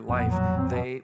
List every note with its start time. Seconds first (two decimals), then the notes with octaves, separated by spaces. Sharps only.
0.08 A1 F2 A#2 B3
0.29 F#3
0.57 C4
0.71 B2